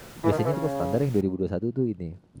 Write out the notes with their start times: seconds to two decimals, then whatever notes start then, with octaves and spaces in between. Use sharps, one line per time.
0.24 E3
0.31 D#3
0.38 F3
0.45 E3
0.52 C#3